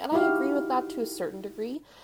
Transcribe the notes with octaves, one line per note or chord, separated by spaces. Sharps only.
D#4 E4 F#4 G4 F5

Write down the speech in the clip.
And I agree with that to a certain degree.